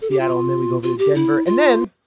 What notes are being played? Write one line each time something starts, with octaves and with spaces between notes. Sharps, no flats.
A4
G4
F4
F4
G4
E4
F4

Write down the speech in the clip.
Seattle, and then we go over to Denver. And then